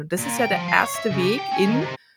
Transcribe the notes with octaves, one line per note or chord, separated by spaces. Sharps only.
A#2
G5
F3
F5
C#5
E5
C#3
G4
G5
C#4
D#3
C3